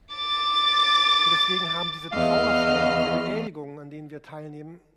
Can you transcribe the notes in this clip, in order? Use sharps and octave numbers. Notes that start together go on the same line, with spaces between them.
D6 A6
E2 D#5 F5 F6